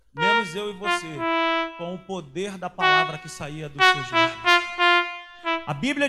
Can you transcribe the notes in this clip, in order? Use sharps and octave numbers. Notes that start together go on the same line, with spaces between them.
A#4
F4
E4
F#4
F#4
E4
F4
F4
E4